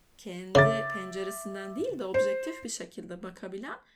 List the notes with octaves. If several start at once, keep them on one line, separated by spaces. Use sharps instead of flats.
C#3 E5 D6 A6
C5